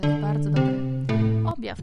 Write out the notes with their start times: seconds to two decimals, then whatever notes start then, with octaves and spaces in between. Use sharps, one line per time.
0.03 D3
0.56 C3
1.09 A2